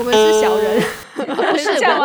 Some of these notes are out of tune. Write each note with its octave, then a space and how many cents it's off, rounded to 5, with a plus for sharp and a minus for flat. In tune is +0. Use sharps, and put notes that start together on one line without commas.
A3 -35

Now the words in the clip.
我们是小人，不是我。